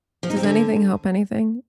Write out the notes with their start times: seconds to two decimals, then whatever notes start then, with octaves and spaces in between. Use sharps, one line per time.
0.23 F3
0.30 D#4
0.37 C4
0.43 D3